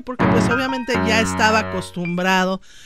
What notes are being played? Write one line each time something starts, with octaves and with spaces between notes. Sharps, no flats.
B1 F#2 A2 C#3 F#3
D#6 F6 G6 D#7
A#5
F#2
D7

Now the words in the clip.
Porque pues obviamente ya estaba acostumbrado